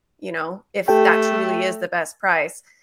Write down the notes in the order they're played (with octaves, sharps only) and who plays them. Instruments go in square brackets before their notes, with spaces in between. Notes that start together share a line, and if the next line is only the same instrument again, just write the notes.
[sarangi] A3 [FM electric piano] G4 A4 G5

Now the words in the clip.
you know if that truly is the best price